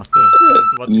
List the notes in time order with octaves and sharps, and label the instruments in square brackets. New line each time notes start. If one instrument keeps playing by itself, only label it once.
[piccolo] E6